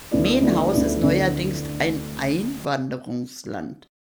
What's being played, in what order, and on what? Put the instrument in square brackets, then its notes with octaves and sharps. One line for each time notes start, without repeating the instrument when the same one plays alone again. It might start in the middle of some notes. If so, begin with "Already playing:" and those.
[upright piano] D2 D3 B3 E4 D5
D2 D3 B3 E4 D5
D2 D3 B3 E4 D5
D2 D3 B3 E4 D5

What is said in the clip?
Mehnhaus ist neuerdings ein Einwanderungsland.